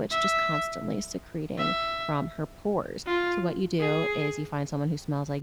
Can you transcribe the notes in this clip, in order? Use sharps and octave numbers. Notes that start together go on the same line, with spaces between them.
E5
E5
F4
G#4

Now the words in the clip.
it's just constantly secreting from her pores. So what you do is you find someone who smells like